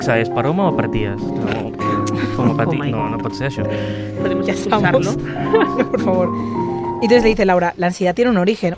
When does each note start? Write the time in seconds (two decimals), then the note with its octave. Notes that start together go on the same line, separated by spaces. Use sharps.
0.01 F2 C3 F3 F5
0.31 G5
0.60 A#1 A#2 G#3 C#4 A#5
1.19 F2 C#3 G3
1.79 A#1 G#2 F3 C4 C#6
2.38 G1 F2 C#3 C6
2.98 G2 G3 C#4 A#5
3.57 G#1 G#2 G3 C4 D#4 C#5
4.17 F1 F2 C#3 G3 C#4 C#5
4.76 G1 F2 C3
5.36 C#2 C#3 G3 F5
5.45 C6
5.55 C#6
5.94 G#2 G3 A#3
6.25 C6
6.39 C6
6.54 F2 C3 F3 A#5
6.68 G5
6.83 A#5
6.99 G#5
7.14 D#3 A#3 C#4 G5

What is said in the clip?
sexe és? Per home o per ties? No, Oh no, no pot ser això. Podemos Ya expulsarlo. estamos. Por favor. Y entonces le dice Laura, la ansiedad tiene un origen.